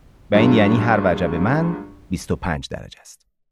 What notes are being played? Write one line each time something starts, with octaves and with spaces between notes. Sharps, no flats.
G2 F#3 G#3 A3 D4 F4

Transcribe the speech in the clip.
و این یعنی هر وجب من 25 درجه است.